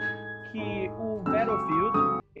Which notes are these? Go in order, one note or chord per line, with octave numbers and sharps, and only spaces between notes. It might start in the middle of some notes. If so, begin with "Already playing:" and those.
Already playing: A2 G#3 D#4 A4 G#6
A2 G#3 D#4 A4
C#2 C#3 F#3 A3 C4 E6
C#6
C#6
C#2 C#3 F#3 A3 C4 D#6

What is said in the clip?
Que o Battlefield